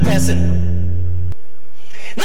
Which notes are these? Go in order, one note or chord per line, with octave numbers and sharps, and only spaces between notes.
F2 D3 F3 C4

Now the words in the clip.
person. Na